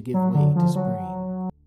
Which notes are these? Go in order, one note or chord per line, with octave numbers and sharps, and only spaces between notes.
F#3
D3
F3
F#3